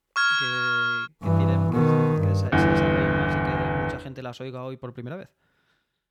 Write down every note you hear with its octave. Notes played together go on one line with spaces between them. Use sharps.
C#6 F6 G#6
G2 E3
B2 D#3
G2
G1 E2